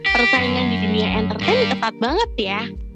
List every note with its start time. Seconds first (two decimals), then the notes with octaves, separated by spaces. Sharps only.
0.06 G4
0.36 F#2
1.41 G2 G3